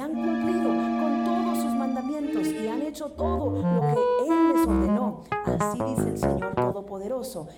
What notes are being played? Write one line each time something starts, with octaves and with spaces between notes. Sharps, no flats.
A#3 E4 D5 G#5
D6
D#4 A4
D#2
G2
F3
D3
B4
E4
E4
C2
G#3
G#3
G#4
B1
G#3
A2
G#1
C#2
A#4
B2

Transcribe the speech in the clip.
han cumplido con todos sus mandamientos y han hecho todo lo que él les ordenó. Así dice el Señor Todopoderoso,